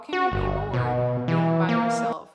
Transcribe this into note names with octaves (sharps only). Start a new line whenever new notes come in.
F#4
G1
B2
E3
A#3